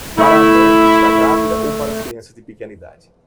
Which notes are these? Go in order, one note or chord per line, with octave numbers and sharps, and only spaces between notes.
A3 E4